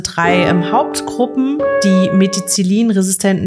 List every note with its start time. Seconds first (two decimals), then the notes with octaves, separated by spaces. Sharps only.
0.24 D4 G4 A4
1.59 C#5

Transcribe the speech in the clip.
drei ähm, Hauptgruppen, die Methicillin-resistenten